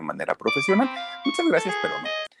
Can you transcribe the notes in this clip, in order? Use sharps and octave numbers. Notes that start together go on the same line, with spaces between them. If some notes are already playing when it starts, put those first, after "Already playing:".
D6
B5
C4
F5
C#6
A4
G#4
D#5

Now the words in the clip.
manera profesional. Muchas gracias, pero no.